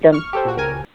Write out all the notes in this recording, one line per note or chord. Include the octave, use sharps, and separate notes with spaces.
C#6 F6
G4 A4 C5
A#2 F#4
C#2 A#4 G#5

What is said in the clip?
them